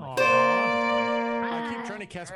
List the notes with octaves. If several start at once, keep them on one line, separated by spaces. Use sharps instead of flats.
A#3 C5 D5